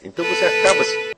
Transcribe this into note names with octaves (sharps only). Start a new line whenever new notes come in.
A4 B4